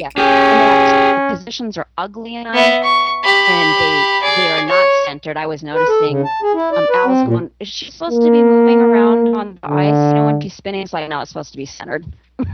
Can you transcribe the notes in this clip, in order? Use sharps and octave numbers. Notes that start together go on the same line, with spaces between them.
C#4 G4 G#4
B3 E5
C#6
G4 B5
G#4 D5
C#5
B4
A4
C#3
A5
G#4
E4
D5
B4
C4
A#2
A#3
D3